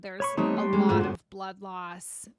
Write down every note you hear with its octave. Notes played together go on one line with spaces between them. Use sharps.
C#5 B5 C#6
G3 A3 B3 C4 D#4 C#5
G3 C6
G#3 A#3 C#4
G#2 D3 A3 F4 F#4 C5
F#2 B3